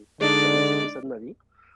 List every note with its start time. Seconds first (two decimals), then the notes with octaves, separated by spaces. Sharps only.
0.21 D3 G#3 D4 D#4 D5